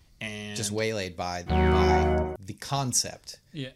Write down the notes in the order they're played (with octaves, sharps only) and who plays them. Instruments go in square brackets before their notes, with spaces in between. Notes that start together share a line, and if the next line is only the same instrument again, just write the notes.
[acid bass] D#2 [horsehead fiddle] F#3 F#5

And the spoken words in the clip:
and Just waylaid by by the concept Yeah.